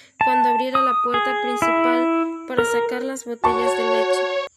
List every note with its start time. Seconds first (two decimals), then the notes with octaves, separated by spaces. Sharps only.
0.21 A5
0.75 D#6
1.14 G#4
1.62 E4
2.58 A#4
3.44 F#4 C#5 A5 C#6